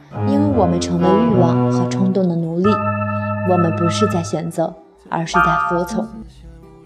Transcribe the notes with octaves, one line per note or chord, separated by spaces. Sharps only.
G#2
F2
E3
B2
G#2 D#5 A5 E6
F5 A5 D6 D#6 F6 G6
A3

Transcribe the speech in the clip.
因为我们成了欲望和冲动的奴隶。我们不是在选择，而是在服从。